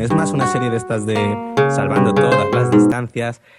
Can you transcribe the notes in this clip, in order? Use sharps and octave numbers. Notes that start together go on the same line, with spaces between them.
G2
F#4
A#3
C#3
G2
C#3
C5
B2
G#2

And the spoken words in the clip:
Es más una serie de estas de salvando todas las distancias,